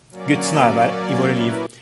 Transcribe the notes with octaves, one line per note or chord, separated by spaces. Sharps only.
F#3 A#3 C#4 D5
E4 A#4 B4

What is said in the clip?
Guds nærvær i våre liv.